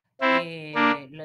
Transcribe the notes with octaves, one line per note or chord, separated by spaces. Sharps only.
C4 E4
A#3 D4